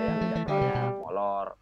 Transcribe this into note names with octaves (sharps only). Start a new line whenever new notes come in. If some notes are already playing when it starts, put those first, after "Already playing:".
Already playing: A3
E3
F3
E3
D3 G3
C3
B2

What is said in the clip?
yang jadwalnya molor.